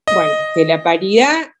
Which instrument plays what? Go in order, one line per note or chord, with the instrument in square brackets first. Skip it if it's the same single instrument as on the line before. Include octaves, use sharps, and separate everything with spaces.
[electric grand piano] D#5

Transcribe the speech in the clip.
Bueno, que la paridad